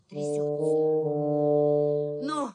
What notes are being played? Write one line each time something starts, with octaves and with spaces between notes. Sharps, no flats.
D3
D#3
D3